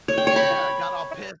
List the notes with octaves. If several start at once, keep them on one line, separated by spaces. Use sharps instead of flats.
C#5
G5
C#5
B5